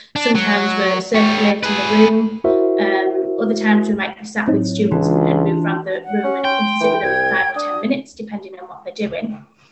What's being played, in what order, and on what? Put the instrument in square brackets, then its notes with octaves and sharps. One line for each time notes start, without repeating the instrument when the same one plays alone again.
[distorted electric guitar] D4
F#3
G3 C#5
G#4 B4
[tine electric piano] E4 F#4 A#4 C5 E5
[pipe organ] A2 F#3 [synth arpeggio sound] C4 D#4
[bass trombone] C#2 [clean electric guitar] E3 [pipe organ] D4 F4
[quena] F#5
[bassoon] C#4
[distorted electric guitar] G5 [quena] C6
[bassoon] E3
[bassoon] C2 [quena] G#6
[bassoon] D4 [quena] D#6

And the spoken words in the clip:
Sometimes we're circulating the room. Um, other times we might be sat with students and, and move around the room and, and, sit with them for five or 10 minutes, depending on what they're doing.